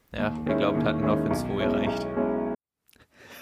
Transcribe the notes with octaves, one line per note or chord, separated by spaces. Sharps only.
D#2
D#3 G#3 C#4 E4
D#2
D#3 G#3 C#4 E4
B1
B2 G#3 C#4 E4
B1
B2 G#3 C#4 E4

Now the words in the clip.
Ja, ich glaube, es hat nur noch für zwei gereicht.